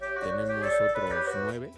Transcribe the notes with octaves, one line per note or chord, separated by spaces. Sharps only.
G4 C#5
F#4
D5
C#5
G4
A4 D5
A4
B4 C#5
G4
F#4 B4